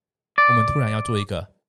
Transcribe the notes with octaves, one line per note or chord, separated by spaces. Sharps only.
D5